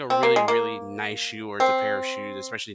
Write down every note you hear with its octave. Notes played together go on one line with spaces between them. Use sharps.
C4
A#3
G#3
A#3
C4